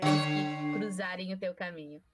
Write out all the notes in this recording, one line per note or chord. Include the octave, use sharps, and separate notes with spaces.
D3 C#5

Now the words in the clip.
aqueles que cruzarem o teu caminho.